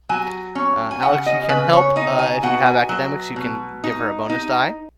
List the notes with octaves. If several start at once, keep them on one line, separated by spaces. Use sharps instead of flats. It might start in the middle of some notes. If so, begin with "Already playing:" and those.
F#3 G#5
C#4
G#5
C#3 F#5
D#5
C#3 B4
C#5
D#4 D#5
G#5
B2 F#5
G#5
F#3
B2
D#4
D#4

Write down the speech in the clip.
Uh, Alex, you can help. Uh, if you have academics, you can give her a bonus die.